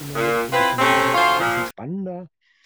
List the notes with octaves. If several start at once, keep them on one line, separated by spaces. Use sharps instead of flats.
A#2
C4 E4 F4 B4
C3 A3 C4 C#4
D2 F3 F4 C5 C#5 F5
A#2 F3